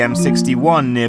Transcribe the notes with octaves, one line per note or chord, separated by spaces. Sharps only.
C#4
F3
F4
A#3